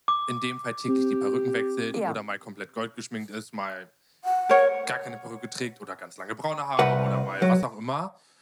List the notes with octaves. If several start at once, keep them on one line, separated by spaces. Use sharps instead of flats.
D6
C4 G4
F#5
A#4 C#5
C2 B4 F#5
F#3